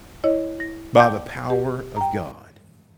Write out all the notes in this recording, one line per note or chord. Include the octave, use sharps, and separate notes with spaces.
E4 C#5 D#5
E4 A#6
G5 A5 D6 G6
G4
G5 A#5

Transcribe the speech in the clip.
by the power of God.